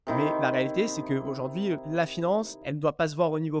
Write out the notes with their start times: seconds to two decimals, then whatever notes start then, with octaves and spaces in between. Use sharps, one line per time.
0.07 C3 D#3 E4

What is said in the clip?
Mais la réalité, c'est qu'aujourd'hui, la finance, elle ne doit pas se voir au niveau